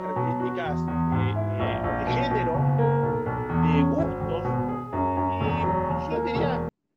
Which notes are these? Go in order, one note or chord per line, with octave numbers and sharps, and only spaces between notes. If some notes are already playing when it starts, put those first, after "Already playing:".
Already playing: F#3
B2
F#4
E2
E2
G#2
E4
A#1
A#1
B2
B2
F#1
A#3
B1
B1
E2
C#4
G#1
G#1
B2
G#4
F#2
F#2
E1
F#3
D#2
A#3
E1